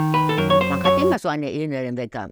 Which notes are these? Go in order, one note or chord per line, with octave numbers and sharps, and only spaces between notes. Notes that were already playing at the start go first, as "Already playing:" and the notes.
Already playing: D#3
B4
A4
F#2 A#4
C#5
C5
F#2 C#5